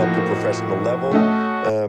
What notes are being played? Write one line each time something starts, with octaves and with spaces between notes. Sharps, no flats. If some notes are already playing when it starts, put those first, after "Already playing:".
Already playing: A2 F3 A#3 D#4 F#4 A#4
A3 C#4 F#4 A4 D#5